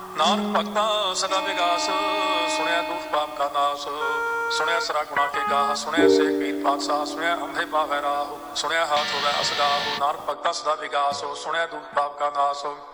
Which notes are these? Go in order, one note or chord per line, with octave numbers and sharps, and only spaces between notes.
G#3
D#4 A5
A#4
B4
G#4
D4 G4 A#4
A3 A#4